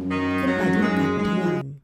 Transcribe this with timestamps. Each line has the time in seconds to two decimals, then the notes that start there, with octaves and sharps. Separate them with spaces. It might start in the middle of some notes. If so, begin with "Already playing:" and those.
Already playing: F#2
0.10 D#3
0.46 F#2 F#3
0.56 G#2
0.65 F#2
0.75 G#2
0.82 F#2 G#3
1.17 G#2 G#3
1.37 F#3
1.44 F3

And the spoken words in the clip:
ขึ้นไปที่ทำการอุทยาน